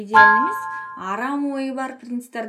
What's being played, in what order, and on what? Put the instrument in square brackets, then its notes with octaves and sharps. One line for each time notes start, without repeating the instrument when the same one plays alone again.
[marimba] A5 C6 F6 G#6